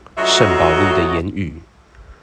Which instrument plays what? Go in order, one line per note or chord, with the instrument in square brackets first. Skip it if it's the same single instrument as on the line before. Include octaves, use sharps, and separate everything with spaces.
[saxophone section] D2 F#3 F4 F#4 D#5 E5